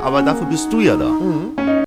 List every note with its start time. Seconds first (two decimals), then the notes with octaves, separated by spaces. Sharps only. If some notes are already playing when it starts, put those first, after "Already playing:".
Already playing: F#4 G#4
0.10 C#4
0.32 A#3
0.42 C#4
0.52 D#4
1.58 C#4
1.67 D#4